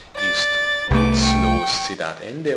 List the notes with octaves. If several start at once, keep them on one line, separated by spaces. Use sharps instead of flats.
D5 A6
C2 A3 B3 D6
G5 C#6